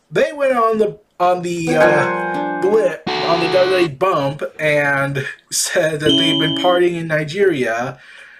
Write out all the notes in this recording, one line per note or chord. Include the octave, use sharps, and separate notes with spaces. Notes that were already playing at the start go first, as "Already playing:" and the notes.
B3 C#5 G5
F3 G3 A#4 C5 F#5 G#5
D4
F#4 A4
C#4 E4 F#7 G7